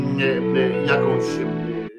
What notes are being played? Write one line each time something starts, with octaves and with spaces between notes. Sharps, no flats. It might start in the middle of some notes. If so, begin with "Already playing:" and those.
Already playing: B2 F#3 B3
E4
A4
B4
A4
F#4
E3 A3 E4 F#4
D4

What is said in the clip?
jakąś